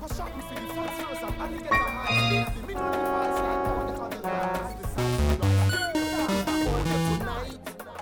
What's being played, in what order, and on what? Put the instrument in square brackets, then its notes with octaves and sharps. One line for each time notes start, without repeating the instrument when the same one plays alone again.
[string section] E4
[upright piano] C#6 A#6 D7
[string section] A#2 F5 D#6
[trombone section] C2 C#4 F#4
F3 F#3
[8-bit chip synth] B2
D2
G2
F#6
D#4
G3
D#4
G1
E3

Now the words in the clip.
Go shopping for the fast first and alligator highs. Baby, me no device like all the other guys. The size for rice, girl. If I hold you tonight,